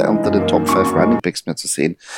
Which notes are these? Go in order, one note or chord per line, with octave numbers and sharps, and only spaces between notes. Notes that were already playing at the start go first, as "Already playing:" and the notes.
Already playing: E3 G#3
D#4
F#2
A#3
D#3
F#2 C#6
F#2
G#3